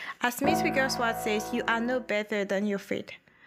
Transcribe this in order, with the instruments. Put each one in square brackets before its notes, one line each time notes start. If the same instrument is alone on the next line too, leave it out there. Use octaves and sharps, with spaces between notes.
[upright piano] A1 F#4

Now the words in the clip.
As Smith Wigglesworth says, you are no better than your faith.